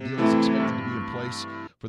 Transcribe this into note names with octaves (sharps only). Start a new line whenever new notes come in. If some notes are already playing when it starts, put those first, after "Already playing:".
Already playing: C3
E3 A3 C4 E4
G2